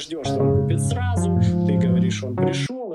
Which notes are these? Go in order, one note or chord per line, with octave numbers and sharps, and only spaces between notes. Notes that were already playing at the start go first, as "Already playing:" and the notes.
G#2 C#3
C#3
F#2
G#2
G#2
F#2
F3
A2
G#2
G#2
A2
G#2
C#3 F#3